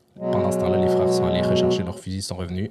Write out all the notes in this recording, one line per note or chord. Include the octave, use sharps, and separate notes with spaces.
B2 F#3 G#3